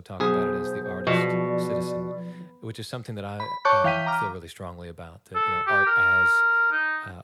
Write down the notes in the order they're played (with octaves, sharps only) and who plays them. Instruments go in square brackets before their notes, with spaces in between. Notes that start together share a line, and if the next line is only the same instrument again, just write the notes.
[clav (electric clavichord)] B1 G#4 [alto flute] C5
[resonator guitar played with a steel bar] B2 [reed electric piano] F3 [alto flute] D5
[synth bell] B5
C#5 A5 C#6 D6 F#6 G6
E3 F5 G5 G6 B6 D#7
A#5 D6 F6
[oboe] A4
G4
A#4
D#4